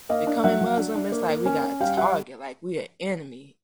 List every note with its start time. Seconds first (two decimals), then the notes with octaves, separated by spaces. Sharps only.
0.09 A#3 D#5 F5
0.27 D4
0.44 F#3 E5 F#5
0.61 F#3
0.77 D4
0.95 D4
1.12 A#3
1.29 A#3
1.45 C#4
1.63 C#4
1.80 G3 F5 G5
1.97 G3 E5 F#5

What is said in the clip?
becoming Muslim, it's like we got a target, like we an enemy.